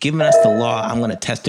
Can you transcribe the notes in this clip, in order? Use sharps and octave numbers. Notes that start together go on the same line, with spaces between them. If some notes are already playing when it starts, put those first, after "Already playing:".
D#5
E5
A#4